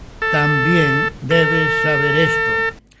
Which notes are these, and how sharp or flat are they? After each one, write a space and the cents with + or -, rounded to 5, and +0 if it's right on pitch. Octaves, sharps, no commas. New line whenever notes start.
A4 +10
A4 +40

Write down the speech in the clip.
también debes saber esto.